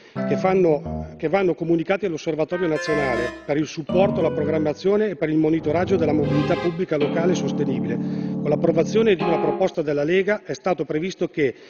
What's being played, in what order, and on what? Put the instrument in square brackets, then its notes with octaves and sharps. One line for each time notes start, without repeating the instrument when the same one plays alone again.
[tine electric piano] C3 G3 C4 E5
E3
D#2
[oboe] D#4
[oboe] F4 [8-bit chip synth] C5
[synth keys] C2 E5
[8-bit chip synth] E4 D#5
[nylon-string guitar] D#2 A#3 [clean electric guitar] D5
[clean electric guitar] F2 C#3
[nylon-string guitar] B4
[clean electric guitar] G2 F3
[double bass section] F1 A2 G3
[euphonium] B3
[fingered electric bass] D2 D3 [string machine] G4 G#4 C5
[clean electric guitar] F#2 A2 D3 C4
G3 G#3 F4 F#4 G#4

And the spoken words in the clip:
che, fanno, che vanno comunicati all'Osservatorio nazionale per il supporto alla programmazione e per il monitoraggio della mobilità pubblica locale sostenibile, con l'approvazione di una proposta della Lega è stato previsto che,